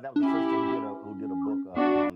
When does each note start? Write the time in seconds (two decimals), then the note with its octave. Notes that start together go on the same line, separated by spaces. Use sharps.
0.16 D4
0.23 C#4 E4 G4
1.76 B3 D4 F#4